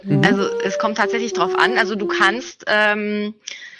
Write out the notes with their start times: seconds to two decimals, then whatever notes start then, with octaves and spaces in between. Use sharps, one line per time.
0.04 G3
0.39 A#4
0.70 D5
1.02 G4
1.30 F#4
2.00 F4